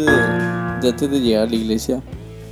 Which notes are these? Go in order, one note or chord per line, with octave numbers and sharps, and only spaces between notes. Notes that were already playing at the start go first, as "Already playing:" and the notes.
A#2 F3 G#6